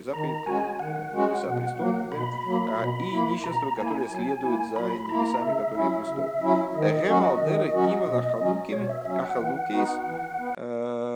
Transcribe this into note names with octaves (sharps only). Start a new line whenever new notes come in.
D#3 A#5
G#3 C#4 F#4 G#5
D#3 F#5
G#3 C#4 F#4
B2
F#3 A#3
B2 B5
F#3 A#3
B2
A#3 E4
B2 A#5
A#3 E4 G#5
F#3
A#3 E4
F#3 B5
A#3 E4 A#5
C#3 E5
F#3 C#4 E4 E5
C#3
F#3 C#4 E4
D#3 D#5
F#3 C#4 F#4
D#3
F#3 C#4 F#4
B2
F#3 C#4
B2 C#5
E5
F#3 C#4 E5
F#5
E3
B3 D#4 F#4
E3
B3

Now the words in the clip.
и заповедей, э, небеса, престол и так далее, э, и нищенство, которое следует за небесами, которые престол. Гемалдерах гимел ахалуким ахалукейс–